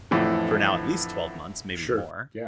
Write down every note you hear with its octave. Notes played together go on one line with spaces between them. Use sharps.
F2 A2 D3 E3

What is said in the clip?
for now at least 12 months, maybe Sure. more, Yeah.